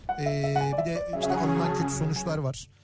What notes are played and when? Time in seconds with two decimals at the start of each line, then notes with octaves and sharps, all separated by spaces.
0.09 F#5
0.26 E5
0.44 E5
0.56 F#5
0.61 G#5
0.73 D5
0.78 E5
0.95 D5
1.12 C#3 F#3 C#4 G#4 E5
1.23 E5
1.30 F#5
1.47 G#5
1.60 G#5
1.64 A5
1.81 G#5
2.16 G#5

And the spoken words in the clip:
E, bir de işte alınan kötü sonuçlar var.